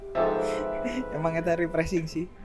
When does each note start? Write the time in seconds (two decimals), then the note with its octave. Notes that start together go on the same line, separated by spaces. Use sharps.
0.15 G#2 C3 F3 C4 A4 B4 E5